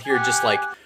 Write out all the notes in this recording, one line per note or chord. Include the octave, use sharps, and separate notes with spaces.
G4 F#5 G#5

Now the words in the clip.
here just like